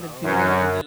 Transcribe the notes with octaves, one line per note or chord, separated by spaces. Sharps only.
F#2